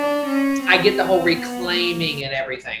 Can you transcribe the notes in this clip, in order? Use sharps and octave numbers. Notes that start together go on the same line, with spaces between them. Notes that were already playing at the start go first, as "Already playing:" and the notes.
Already playing: D4
C#4
C4
B3
A#3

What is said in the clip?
I get the whole reclaiming and everything.